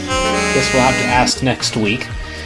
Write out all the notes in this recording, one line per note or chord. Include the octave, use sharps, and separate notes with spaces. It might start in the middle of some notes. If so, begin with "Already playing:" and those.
Already playing: F#3 D4
C4
A3
G#3 D4
B3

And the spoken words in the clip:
Guess we'll have to ask next week.